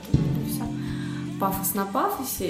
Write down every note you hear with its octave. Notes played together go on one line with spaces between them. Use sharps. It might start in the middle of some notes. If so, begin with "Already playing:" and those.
C3 F3 A3 D4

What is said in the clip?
это вот все пафос на пафосе,